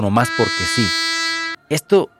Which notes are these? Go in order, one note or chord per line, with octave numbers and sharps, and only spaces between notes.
E4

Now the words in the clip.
nomás porque sí. Esto